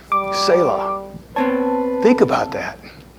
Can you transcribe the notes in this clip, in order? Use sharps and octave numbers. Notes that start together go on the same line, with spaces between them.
G3 D6
B3 C4 B4 C#5 A5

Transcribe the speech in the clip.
Selah. Think about that.